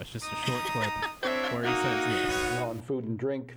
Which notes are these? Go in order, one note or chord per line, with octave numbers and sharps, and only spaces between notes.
D#4 A#5 D#6
C4 D4 E4 C5 C#5 E5
A#3 D#4 F#4 D#6
B4 C#5 F#5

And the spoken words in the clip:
It's just a short clip where he says this. on food and drink.